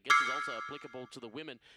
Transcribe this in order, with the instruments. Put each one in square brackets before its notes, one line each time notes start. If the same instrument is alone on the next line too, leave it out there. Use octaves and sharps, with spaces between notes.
[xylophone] D6 E6 F6 G#6 C7 C#7